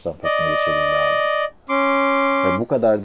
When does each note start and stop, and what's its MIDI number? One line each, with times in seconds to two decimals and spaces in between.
0.24 1.45 74
0.24 1.45 75
1.69 2.55 61
1.69 2.55 84
1.69 2.55 86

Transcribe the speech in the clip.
tampasını geçebildi abi. Ve bu kadar